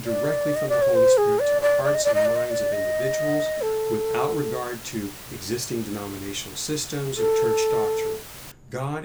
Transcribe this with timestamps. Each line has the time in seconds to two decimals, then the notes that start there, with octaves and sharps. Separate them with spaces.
0.06 D5
0.56 D#5
0.69 D5
0.82 C#5
0.95 C5
1.17 G#4
1.39 D5
1.62 D5
1.84 D5
1.95 D#5
2.04 D5
2.14 D#5
2.25 D5
2.36 D#5
2.46 D#5
2.50 D5
2.73 D#5
3.62 A4
7.16 A4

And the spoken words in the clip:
directly from the Holy Spirit to the hearts and minds of individuals without regard to existing denominational systems or church doctrine. God